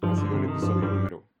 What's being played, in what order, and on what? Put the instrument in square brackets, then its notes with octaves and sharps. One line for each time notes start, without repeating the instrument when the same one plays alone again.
[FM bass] G2 [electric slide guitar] F3
[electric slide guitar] D3
C3
D#3
[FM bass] G2 [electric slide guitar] F3
[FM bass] G2 [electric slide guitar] G3